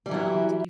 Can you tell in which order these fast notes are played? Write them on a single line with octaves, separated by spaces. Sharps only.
G3 E3 F#3 E4